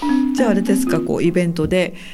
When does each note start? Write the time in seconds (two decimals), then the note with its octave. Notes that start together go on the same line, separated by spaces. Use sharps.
0.02 D4
0.09 C4
0.38 A#3
0.67 C4
0.87 F4